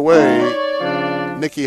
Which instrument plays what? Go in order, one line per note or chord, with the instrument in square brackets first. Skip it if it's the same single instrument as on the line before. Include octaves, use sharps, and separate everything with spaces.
[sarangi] D#3 [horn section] A3 F4
[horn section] C#5 [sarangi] D5
[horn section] C#3 F3 D4